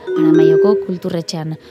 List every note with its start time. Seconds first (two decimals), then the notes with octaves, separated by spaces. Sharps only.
0.07 F#4
0.16 D#4
0.25 F4
0.34 G4